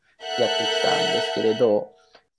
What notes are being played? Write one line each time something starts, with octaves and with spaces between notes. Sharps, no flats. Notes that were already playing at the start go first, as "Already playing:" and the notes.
A4 A#4 E5 F#5 F#6 G6